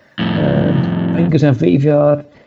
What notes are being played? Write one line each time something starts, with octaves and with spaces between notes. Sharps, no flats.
F2 A2